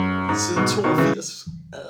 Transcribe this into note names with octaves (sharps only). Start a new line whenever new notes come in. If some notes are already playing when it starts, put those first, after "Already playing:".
Already playing: F#2
G#2
G#2 B2
B2 D#3
C#3 E3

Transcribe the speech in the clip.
siden 82.